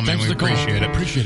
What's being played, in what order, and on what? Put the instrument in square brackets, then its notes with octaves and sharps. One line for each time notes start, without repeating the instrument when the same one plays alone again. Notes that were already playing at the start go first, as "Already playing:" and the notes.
Already playing: [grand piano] G2
A2
C#3
G2 B2
[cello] D3
[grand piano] C#3 E3
[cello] D3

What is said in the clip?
man. Thanks we for the call. appreciate it. Appreciate